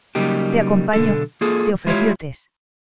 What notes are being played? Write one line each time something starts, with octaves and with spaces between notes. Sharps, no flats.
C#3 F#3 G3 A#3 D#4 G4
B1 D3 A4
A#3 F4 G#4 A4
G#3 E4 F4 G4 A4 C#5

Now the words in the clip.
Te acompaño, se ofreció Tess.